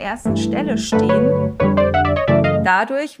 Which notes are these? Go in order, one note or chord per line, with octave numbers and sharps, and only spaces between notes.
G2 E3 A3
G2 D3 F#3 A3 A4 B4
B4 C#5
F2 D3 G3 B4 C#5
C5 D5
E5 F#5
D5 E5
C#5 D#5
F#2 C#3 E3 A3 D5 E5
D#5 F5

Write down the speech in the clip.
ersten Stelle stehen, dadurch